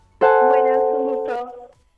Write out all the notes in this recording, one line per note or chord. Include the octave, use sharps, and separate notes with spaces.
A4 C5 F#5 G#5 A5